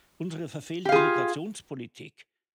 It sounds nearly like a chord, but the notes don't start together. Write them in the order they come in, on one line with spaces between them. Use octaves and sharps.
G4 F5 G#4 F4